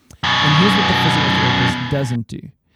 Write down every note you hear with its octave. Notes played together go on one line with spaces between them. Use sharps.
F#2 B2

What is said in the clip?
And here's what the physiotherapist doesn't do